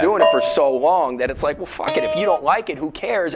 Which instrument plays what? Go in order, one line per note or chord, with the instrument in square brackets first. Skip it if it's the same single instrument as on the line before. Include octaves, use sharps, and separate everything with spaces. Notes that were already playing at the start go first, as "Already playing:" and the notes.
[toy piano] D5 E5 B5
[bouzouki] D#4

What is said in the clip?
doing it for so long that it's like, well, fuck it. If you don't like it, who cares?